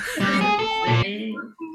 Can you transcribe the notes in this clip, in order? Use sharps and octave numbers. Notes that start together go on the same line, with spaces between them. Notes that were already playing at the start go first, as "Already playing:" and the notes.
G3
G#4
A4
A#2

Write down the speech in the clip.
Sí,